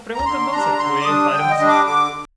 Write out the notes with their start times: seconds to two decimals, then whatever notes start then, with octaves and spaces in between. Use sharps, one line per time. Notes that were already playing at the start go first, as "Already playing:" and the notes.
0.14 A#5
0.26 D3 C6
0.52 G3 D4 A#5
0.79 D3 C6
1.01 D6
1.05 G3 D4 D#6
1.32 D3 G5
1.50 D#5
1.60 G3 D4
1.68 D6
1.86 D3 D6